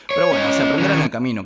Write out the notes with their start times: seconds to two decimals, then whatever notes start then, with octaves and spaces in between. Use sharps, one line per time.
0.11 C#5
0.32 C#4 D#5
0.80 D#3 C#4